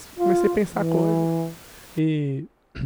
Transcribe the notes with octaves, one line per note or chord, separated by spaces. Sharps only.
F4
E3